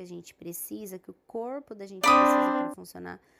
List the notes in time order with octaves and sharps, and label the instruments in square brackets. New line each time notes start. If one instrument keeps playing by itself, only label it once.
[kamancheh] C4 D4 [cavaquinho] D5 B5 D#6